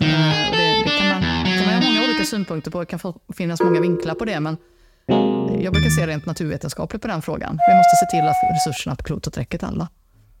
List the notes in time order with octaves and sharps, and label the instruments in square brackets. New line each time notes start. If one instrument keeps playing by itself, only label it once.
[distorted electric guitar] D#3
G#4
A4
D4
E2
F#3
D#4
[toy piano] F4 F#4 A4 B4 D5
[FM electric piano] C3 F#3 G#3 A#3
D#2 D6 A6
[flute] F5
F#5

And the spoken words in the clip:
Eh, och det, det, kan, man, kan man ha många olika synpunkter på, det kan finnas många vinklar på det, men jag brukar se rent naturvetenskapligt på den frågan. Vi måste se till att resurserna på klotet räcker till alla.